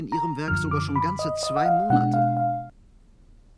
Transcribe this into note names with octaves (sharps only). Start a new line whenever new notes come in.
A#5
F#2 D3 F3 F6
D6
B5
D#5
D#5
F#5
F5
B2 G#3 D4 F#5
F5
F5